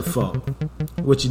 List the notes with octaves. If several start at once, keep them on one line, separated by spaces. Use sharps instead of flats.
F3
C#3
C3
C#3
D#3
D#3
F3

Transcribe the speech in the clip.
fault, what you